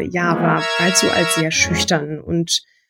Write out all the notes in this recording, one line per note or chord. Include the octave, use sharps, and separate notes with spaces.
E3 F3 G#3 A#3 B3
A#4 E5 A#5 C#6 E6 G#6
F2 G#2 C#4